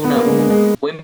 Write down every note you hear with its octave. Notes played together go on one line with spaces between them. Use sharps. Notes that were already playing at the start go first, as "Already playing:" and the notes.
B3
A#3
G#3
G#3
G#3